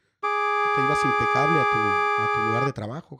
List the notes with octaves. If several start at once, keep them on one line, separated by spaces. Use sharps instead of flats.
G#4 D6